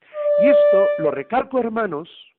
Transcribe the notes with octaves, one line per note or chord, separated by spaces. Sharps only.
D5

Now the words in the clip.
Y esto lo recalco, hermanos,